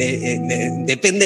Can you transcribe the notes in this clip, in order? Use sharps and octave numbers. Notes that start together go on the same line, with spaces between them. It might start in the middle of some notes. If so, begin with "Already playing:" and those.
Already playing: A2 E3
B3